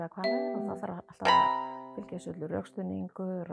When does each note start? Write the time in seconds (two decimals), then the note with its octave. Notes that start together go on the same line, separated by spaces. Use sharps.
0.24 B3 G4 E5
1.25 C3 A#5 B5